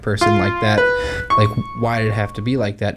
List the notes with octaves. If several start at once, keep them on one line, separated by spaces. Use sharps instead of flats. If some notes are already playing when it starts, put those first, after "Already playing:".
F4
B4
C#6